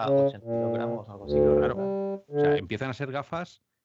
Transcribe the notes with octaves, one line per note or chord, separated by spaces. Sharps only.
C#3
A#2
D2
G3
D3